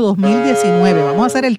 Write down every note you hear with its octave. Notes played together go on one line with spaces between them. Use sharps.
C#3